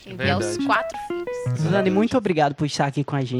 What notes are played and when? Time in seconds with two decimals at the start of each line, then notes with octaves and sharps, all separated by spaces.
0.24 G2
0.40 F4
0.59 C#4
0.76 E5
0.94 G#5
1.10 F4
1.27 B4
1.46 B2
1.59 D#3
1.75 D#5
1.88 D#4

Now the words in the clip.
É Enviar os verdade. quatro filhos. Suzane, Verdade. muito obrigado por estar aqui com a gente.